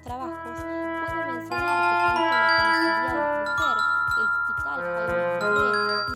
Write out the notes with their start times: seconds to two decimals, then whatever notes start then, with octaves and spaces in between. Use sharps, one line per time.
0.22 E4
1.51 F4 G#5
1.68 A5
1.83 A5
2.00 A5
2.16 E4 B5
2.32 F6
2.49 G#6
2.65 G#6
2.74 A6
2.81 E4 G#6
3.14 D4
3.46 F6
3.58 D6
3.62 E6
3.79 F6
4.11 F6
4.76 F3
5.07 F3
5.40 G#3 F6
5.56 E6
5.74 G#6
5.89 G#6